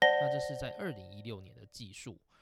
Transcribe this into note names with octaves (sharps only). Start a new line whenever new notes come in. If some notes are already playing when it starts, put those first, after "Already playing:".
C5 D5 F#5 A5 A#6 G7